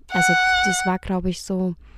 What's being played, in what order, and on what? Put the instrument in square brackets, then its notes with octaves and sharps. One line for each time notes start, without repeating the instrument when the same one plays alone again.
[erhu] F#5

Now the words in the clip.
Also das war, glaube ich, so,